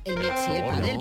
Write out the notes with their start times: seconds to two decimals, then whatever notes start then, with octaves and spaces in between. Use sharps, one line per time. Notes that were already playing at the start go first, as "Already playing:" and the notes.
0.09 C5
0.16 A#4
0.23 C5
0.30 C4